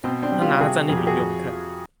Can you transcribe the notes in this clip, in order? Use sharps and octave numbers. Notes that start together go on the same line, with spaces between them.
B2 C4
C4 D4
G3
F4 G4
C3 F#4 G#4
F2 G#4
G4
F#4 G#4
F2
F3